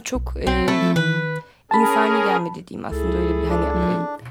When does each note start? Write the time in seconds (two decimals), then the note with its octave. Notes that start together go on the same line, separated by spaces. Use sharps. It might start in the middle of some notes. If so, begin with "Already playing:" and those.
0.15 B1
0.47 B1 C4
0.68 A3 C4 E4 A4
0.96 D#3 B4
1.71 C#4 G#4 A#4 A5 B5
2.91 C#2 E4 G#4 A4
3.49 D4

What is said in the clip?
çok e, hmm. insani gelmedi diyeyim aslında öyle bir hani hmm. e,